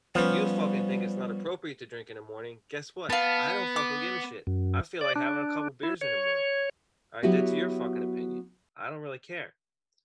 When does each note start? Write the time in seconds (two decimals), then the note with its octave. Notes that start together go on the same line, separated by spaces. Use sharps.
0.15 F3 G3 B3 C#4
3.10 B3 F5 A5
3.76 D6
4.47 F#2
5.01 D5
5.16 D4
5.83 E4
6.01 C#5
7.23 F#3 B3 E4 F#4 G4